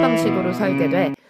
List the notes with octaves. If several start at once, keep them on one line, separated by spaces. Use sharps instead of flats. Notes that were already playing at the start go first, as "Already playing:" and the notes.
Already playing: E3 E4
B2
C#3